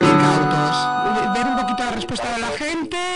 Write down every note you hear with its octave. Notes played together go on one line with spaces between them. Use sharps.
D3 F#3 B3 D#6 F#6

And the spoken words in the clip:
Ir cautos, ver un poquito la respuesta de la gente